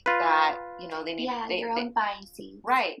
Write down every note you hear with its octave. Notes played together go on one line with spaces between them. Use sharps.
F4 B4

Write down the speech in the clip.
that, you know, they need, yeah, they, your own biases. right.